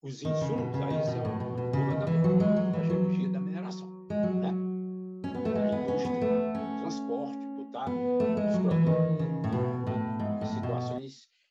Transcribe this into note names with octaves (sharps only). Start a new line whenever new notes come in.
D#3
C#3
B2
C#3
D#3
B2
A2
B2
B2
C#3
D#3
E3
F#3
G#3
F#3
E3
F#3
G#3
F#3
C#4
B3
A3
G#3
B3
C#4
B3
A3
C#4
B3
A3
G#3
F#3
E3
D#3
C#3
A2
B2
A2
G#2
A2
B2